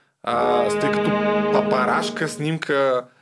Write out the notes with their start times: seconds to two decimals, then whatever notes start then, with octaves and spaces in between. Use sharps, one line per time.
0.33 D#2 G#3